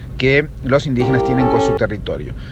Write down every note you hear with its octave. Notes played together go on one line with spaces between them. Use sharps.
C2 A#3 G4
C#4 A4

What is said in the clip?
que los indígenas tienen con su territorio.